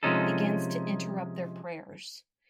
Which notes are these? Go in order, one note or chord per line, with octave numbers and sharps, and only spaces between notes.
C3 F3 G#3 C#4 D#4 A4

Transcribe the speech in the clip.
begins to interrupt their prayers.